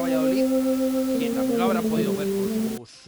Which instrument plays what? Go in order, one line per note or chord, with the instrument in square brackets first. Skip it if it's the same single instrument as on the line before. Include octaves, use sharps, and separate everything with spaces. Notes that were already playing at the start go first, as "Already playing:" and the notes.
Already playing: [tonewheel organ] C4
A#3
C4
A#3
A3
A3
F3
G3
G3
A3